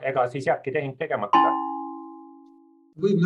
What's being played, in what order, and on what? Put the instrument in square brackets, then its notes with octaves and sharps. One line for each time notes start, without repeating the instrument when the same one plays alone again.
[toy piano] C#4 E4 G#5 C6